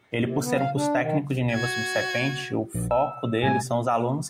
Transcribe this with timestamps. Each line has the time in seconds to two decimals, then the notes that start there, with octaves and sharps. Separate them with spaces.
0.24 C3
0.41 B3
0.57 F5
0.75 D4
1.01 D#3
1.52 F#4 G#6
2.75 A#1
2.91 E6
3.43 A2 G3 A3 G#5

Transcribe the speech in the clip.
Ele, por ser um curso técnico de nível subsequente, o foco dele são os alunos